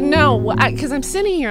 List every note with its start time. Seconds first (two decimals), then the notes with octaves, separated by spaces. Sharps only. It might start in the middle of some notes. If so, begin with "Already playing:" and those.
Already playing: F#3 C4 F#4
0.15 F#2
0.20 A2
0.54 A2